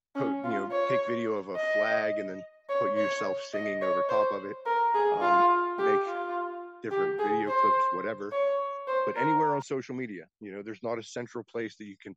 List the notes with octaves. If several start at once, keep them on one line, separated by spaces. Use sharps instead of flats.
C#4
F4
C#5
D#5
C#5
C#5
D#5
C#5
C5
A#4
G#4
F4
G4
F4
G4
G#4
C5
C#5
C5
A#4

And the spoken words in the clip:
put, you know, take video of a flag and then put yourself singing over top of it. Um, make different video clips, whatever. But anywhere on social media, you know, there's not a central place that you can